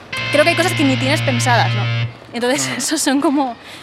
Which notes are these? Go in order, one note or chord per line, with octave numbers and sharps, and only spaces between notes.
A#2 C5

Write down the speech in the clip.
creo que hay cosas que ni tienes pensadas, ¿no? Entonces, esos son como.